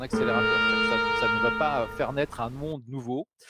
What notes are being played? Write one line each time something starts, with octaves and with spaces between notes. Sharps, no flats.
A2 A#4